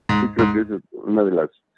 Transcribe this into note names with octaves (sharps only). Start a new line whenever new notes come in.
G#2
G#2